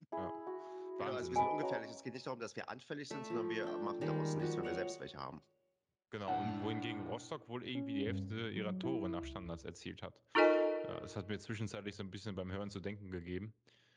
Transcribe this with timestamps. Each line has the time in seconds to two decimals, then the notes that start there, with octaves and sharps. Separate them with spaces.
0.12 E4 G#4
0.47 F#4
1.36 G#3 B4 G#5 A5
1.62 C#4 F#4 A#5
3.10 A3 E5
3.30 F3
3.64 D4 G5
4.01 D#3 G3 G#3 A#3
4.39 F3 G3 F#4
4.63 G#3 C#5 F#5
6.28 A#2 D4 E4 F#5 A5
7.75 C#4
8.07 G2
8.29 G#2
8.56 F#3
8.84 E4
9.22 C#2
10.35 D#4 F4 A4 A#4 D#5 G#5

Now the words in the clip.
Ja. Wahnsinn, genau, also wir sind ne? ungefährlich. Es geht nicht darum, dass wir anfällig sind, sondern wir machen daraus nichts, wenn wir selbst welche haben. Genau, und mhm. wohingegen Rostock wohl irgendwie die Hälfte ihrer Tore nach Standards erzielt hat. Ja, das hat mir zwischenzeitlich so ein bisschen beim Hören zu denken gegeben.